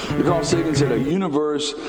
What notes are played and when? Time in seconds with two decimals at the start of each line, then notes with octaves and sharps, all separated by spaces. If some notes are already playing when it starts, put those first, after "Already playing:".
0.10 D3 E3
0.28 D3 E3
0.52 C#3
0.76 C#3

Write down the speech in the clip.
Carl Sagan said, A universe